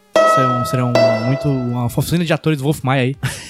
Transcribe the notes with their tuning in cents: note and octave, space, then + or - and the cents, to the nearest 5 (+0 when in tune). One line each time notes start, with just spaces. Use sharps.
E5 -35
E5 +5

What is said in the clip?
serão, serão muito uma oficina de atores do Wolf Maia aí.